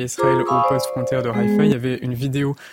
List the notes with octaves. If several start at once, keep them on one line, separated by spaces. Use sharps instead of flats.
F4 G#4 C5 A#5 D6
F5 G#5 B5 C#6 D#6 E6
C5 D5
G#3 B3 G#4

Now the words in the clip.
Israël au poste frontière de Haïfa. Il y avait une vidéo